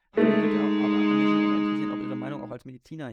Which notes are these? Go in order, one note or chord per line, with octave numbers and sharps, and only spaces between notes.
G#3 A3 D#4